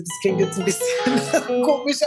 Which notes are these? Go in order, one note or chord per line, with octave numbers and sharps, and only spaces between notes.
B5
A1
A4
F5
B4
G#4
C#3
E5
B3
C6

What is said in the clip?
das klingt jetzt ein bisschen komisch,